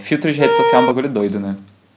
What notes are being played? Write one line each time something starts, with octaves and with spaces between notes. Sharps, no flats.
A#4